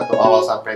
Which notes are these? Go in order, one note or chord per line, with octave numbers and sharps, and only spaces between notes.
G#5
C#5
F#4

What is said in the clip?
awal sampai